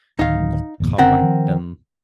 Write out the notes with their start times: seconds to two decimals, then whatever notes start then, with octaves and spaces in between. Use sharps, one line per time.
0.19 D1 D#3 D#4 F5
0.80 G1 E2 A#2
0.98 F#1 D3 C4 C#4 A#4 F#5
1.22 D#3 F3